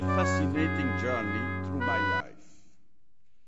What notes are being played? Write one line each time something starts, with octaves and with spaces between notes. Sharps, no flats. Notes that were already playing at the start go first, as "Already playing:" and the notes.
Already playing: F#2
D5
D5
C#5
F#2 G#4
F#2
B4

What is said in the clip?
fascinating journey through my life.